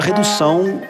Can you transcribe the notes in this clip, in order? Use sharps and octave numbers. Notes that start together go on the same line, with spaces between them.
G#3